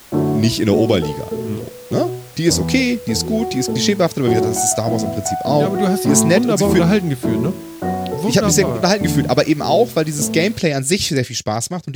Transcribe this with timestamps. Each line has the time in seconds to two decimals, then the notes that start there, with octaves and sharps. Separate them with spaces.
0.12 F#2 D3 F#3 A3 E4
0.42 E4
0.72 A2 A3 F#4
1.02 A4
1.31 B2 A3 A4
1.60 B4
1.91 B2 B3
2.49 E2 E3 B3 B4
2.79 B4
3.09 E2 E3 B3 A4
3.24 F#4
3.38 F#4
3.53 F#4
3.68 A2 A3 A4
4.27 F#2 F#3 A3 F#4
4.42 E4
4.56 F#5
4.72 E5
4.86 A2 E3 B3 E5
5.06 E5
5.25 F#5
5.45 A2 E3 B3 E5
5.75 F#4
6.05 A2 A3
6.64 E2 E3 A3
7.23 F#2 E3 A3 E4
7.82 F#2 F#3 B3 F#4
8.11 A4
8.41 E2 D3 B3
8.61 E5
8.81 D5
9.00 E2 D3 A3
9.60 B2 A3
10.19 A2 A3 B4